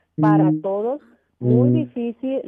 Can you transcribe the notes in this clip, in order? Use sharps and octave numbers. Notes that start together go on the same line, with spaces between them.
D#3
B2